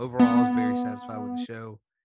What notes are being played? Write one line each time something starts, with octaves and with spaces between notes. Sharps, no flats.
B3